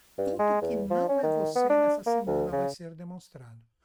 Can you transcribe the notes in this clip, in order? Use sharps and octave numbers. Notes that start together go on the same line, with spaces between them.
G2
G#3
E2
F3
C#4
D#3
B3
D4
A#3
D2
C#3